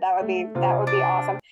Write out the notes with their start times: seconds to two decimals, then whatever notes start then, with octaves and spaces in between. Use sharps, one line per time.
0.21 A3
0.55 C3 C4 F4
0.87 D4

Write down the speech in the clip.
That would be that would be awesome.